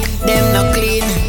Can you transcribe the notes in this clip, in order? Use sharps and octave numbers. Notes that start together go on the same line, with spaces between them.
B3 E5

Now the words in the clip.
them no clean,